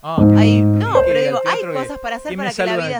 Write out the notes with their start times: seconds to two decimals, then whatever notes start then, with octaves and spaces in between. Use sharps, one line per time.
0.18 G#2
0.95 C5